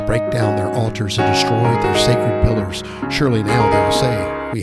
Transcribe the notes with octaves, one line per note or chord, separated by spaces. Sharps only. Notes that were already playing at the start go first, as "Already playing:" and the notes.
Already playing: G#2 D#4
D#4
F#3
C#4 F#4
G#2
D#3 C#4 F#4
G#2 A#4
G#4
F#4
D#4 G#4
F#3
C#2
C#3
C#2 G#4
A#4
D#4 G#4
C#3